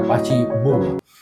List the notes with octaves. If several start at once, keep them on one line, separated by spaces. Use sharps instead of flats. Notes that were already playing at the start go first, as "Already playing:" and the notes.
Already playing: A2 F#3 C#5
D#5
D#5
C#5
C#3 F#3 B4